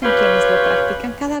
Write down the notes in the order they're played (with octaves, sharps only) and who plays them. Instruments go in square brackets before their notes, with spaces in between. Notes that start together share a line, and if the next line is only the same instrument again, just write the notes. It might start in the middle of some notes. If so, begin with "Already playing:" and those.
[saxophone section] C#4 F4 G4 B4 C#5